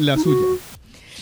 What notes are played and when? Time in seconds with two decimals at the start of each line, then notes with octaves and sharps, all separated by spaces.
0.15 D#4
0.24 F#4